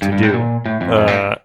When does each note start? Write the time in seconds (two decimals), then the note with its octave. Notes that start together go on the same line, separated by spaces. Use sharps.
0.02 G2
0.12 G2
0.23 A2
0.34 A#2
0.66 A2
0.81 F2
0.98 F2
1.07 A2